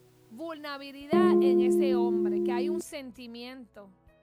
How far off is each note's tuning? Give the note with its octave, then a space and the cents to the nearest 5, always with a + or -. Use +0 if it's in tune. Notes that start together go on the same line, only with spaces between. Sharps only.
G#3 +0 F4 +0